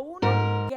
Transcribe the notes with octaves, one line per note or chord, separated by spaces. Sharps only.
G#2 A#4